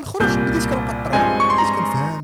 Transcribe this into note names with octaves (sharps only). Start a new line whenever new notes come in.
C2 A#2 G3 A#3 G6
G2 F3 G#3 C4 G#5
C#6
C6
A#5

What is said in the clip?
نخرج بديت كنلقى الطريق. بديت كنفهم